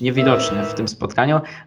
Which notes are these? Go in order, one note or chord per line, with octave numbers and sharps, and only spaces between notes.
A2 D#3 E3 E5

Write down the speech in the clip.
niewidoczny w tym spotkaniu, e,